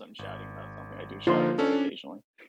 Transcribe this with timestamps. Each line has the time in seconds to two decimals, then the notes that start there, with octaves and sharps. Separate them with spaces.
0.19 G#1
1.27 D3 F3 A#3 D#4 F4 C6
1.58 C#4 D4 A4